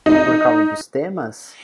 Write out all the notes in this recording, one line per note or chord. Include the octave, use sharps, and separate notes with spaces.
D#4